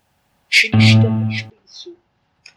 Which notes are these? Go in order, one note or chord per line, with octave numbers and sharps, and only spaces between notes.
A2